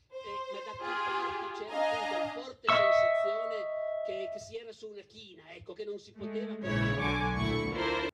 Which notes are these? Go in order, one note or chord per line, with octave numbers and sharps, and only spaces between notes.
C5
F4 G4 G#4
D4 D#5 F5 G#5 A#5
D#5 E5 C#6 E6
G#3 A3
A#1 G#2 C#3 E3 E4 C#5
B1 D3 F#3 G#5 C#6 D6
D2 A#2 A3 E4 C#6
D4 E4 F4 A4 A#4 C5